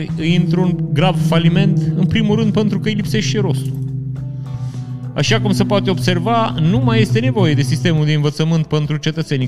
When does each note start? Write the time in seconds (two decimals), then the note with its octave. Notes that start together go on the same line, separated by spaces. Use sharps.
0.09 E3
0.20 D#3
0.30 E3
1.02 D#3
1.20 F3
1.30 F3
1.39 E3
1.48 D#3
1.58 C#3
2.32 B2
3.06 C3
4.54 B2
5.27 B2
6.02 B2
6.66 C3
6.76 B2
6.88 A#2
7.01 B2
7.13 C3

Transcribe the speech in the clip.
uh, e într-un grav faliment, în primul rând pentru că îi lipsește rostul. Așa cum se poate observa, nu mai este nevoie de sistemul de învățământ pentru cetățenii